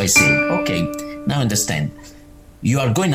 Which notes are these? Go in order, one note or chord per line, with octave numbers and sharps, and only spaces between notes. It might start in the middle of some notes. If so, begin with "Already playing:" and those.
D4 D7